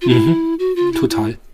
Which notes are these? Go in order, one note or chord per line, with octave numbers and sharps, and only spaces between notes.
F4
E4
F#4
F4
E4
E4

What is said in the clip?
Mhm. Hm. Total.